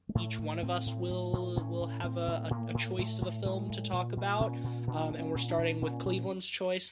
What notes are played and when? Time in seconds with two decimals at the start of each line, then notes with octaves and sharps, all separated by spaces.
0.09 G#3
0.15 A2 A3
0.39 A2
0.62 A2 C4
0.86 A2
1.10 A2
1.33 A2
1.56 A2 C#4
1.80 A2
2.04 A2 C4
2.28 A2
2.51 A2 A#3
2.74 A2
2.99 A2 A3
3.22 A2
3.45 A2 G#3
3.69 A2
3.93 A#2
4.17 A#2
4.40 A#2 C#4
4.64 A#2
4.87 A#2 D4
5.11 A#2
5.19 C#4
5.35 A#2
5.50 D4
5.58 A#2
5.82 A#2 C#4
6.05 A#2